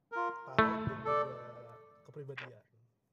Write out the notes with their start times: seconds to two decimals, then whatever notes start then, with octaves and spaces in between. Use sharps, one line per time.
0.12 F4 A#4
0.59 A3 E4
1.05 A4 D5